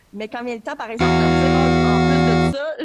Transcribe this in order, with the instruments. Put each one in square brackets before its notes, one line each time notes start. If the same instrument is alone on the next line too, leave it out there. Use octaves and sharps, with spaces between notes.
[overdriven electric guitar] E2 [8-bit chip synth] F#4 F5